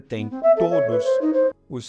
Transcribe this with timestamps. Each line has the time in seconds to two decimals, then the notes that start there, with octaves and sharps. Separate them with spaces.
0.16 B3
0.30 C4
0.43 E5
0.56 A4
0.70 C#5
0.91 B4
1.04 C5
1.21 D#4
1.33 C5